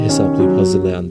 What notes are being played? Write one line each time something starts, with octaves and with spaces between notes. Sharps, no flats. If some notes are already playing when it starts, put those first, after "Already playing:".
Already playing: D#3
C#4
F#3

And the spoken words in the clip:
hesaplayıp hazırlayan